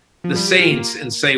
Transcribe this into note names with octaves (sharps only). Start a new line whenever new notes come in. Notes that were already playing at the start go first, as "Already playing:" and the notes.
F3
G3
G4
F4
A#3